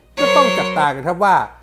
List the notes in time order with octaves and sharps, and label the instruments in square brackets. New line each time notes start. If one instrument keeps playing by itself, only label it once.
[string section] F#3 A#4 C5 [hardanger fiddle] C#5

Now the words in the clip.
ก็ต้องจับตากันครับว่า